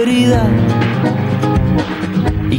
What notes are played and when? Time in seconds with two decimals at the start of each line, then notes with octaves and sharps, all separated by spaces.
0.19 A#2
0.94 C3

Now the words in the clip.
herida y